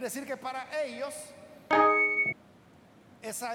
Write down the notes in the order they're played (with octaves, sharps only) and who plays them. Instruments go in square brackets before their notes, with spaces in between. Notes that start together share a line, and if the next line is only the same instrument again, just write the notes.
[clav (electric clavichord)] D#4 G#4 D#5 [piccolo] C#7